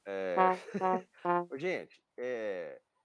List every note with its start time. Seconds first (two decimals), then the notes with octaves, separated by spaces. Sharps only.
0.37 F#3
0.81 F#3
1.25 F3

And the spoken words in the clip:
É... Gente, é...